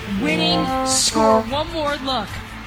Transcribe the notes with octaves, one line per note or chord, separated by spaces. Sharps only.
A#2 F3
C4
A3